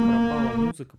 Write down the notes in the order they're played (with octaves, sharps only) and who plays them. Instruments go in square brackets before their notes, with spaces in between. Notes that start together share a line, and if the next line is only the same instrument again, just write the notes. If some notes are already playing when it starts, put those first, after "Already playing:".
Already playing: [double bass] A#3